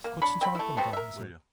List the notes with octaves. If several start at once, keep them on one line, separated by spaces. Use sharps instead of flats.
A#3
D4 C#5 B5
C4 G5 B5
A3 E4
A3 B3 C4 F#4
A#4 E5